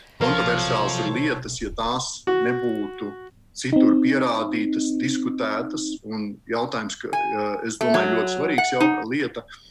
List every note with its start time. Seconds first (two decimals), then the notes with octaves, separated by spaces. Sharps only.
0.21 B1 C3 F3 A4 A#4 C5 C#5 F5
2.27 F#4
3.73 C4 D#4
7.13 G#5
7.81 A3
7.94 F#3
8.58 F#5
8.80 D#4